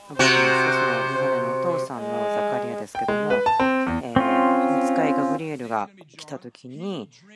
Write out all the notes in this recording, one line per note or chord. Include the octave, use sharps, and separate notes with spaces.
C3 F#4 C5
G#3
G5
G#3
B4
A5
C4
E2
C4 C#4 F4